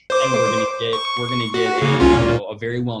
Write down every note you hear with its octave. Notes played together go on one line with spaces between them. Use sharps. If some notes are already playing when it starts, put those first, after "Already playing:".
C5 D6
C#6
F#4
C#3 A#3
C2 C#4 F4
A#2